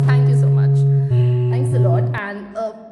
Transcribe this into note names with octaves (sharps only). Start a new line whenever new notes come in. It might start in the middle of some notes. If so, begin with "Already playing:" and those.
Already playing: C#3
B2
B2